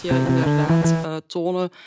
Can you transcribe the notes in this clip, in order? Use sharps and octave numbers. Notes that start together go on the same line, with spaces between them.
C3
C3
D3
E3
E3